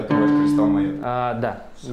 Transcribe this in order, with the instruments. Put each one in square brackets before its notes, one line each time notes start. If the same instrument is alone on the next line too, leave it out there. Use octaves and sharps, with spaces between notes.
[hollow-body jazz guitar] D3